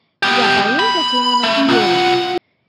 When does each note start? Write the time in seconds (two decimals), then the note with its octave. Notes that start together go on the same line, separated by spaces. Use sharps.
0.23 B3 G4
0.79 B5
1.43 A3
1.56 C#4
1.69 C2 F4 F#5